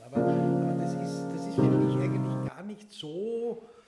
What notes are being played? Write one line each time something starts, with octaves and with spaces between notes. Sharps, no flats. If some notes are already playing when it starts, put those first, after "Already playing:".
C#3 F3 A#3 D4
C3 D#3 G3